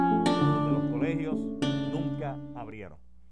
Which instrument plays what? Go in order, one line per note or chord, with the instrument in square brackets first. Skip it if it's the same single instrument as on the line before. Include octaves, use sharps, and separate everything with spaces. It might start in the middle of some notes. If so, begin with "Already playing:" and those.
Already playing: [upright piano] F3 [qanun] C#4
[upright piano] A3
[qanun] D4
[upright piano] D3
C#4
C#4
A3
[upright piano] C#3 [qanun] D4